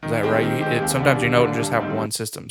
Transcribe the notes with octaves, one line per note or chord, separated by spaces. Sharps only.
D#3
G#3 C4 G4
D#3
G#3 C4 G4
D#2
D3 G3 D4
D#2
D3 G3 D4
G2
D#3 G3 C4 D#4